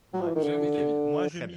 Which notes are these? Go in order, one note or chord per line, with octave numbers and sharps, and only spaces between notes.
F#3
F3
E3
D#3
D3